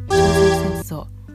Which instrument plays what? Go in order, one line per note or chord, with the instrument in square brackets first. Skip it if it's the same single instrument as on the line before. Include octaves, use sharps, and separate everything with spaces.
[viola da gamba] E2 [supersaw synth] G4 G#6